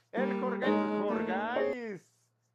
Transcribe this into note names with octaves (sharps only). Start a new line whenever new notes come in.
G3 A#3
G#3 D#4 G#4 C#5
A3 A#3
G#4 C#5